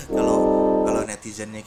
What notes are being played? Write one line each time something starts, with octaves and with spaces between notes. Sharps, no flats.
G3 C4 D#4 F4 G4 A4